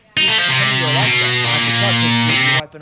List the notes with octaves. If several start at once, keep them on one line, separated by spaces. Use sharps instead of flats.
D#4
A3
F3
C3
B2
A#2
C3